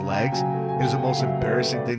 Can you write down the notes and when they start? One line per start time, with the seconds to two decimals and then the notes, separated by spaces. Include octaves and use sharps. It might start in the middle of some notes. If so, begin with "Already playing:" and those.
Already playing: C#3 A#5
0.11 C#3 G5
0.32 F#3 G#5
0.54 A3
0.69 G#5
0.76 C#3
0.81 G5
0.94 C#3 F#5
1.06 F5
1.19 F#3 E5
1.40 A3 B4
1.62 C#3
1.74 D5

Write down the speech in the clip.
legs. It is the most embarrassing thing